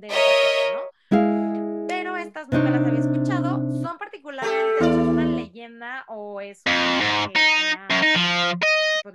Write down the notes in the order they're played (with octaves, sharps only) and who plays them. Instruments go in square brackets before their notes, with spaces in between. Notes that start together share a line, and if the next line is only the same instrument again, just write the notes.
[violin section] A#4 C#5 D#5 E5
[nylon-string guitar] G#3 E4 G#4 F5
C3 D4 D#4 C#5
[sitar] A3 G4 A4
[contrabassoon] E2 [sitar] E4 D5
[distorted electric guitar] F2
G#2
D#4
F#2
D#4
F3
D#5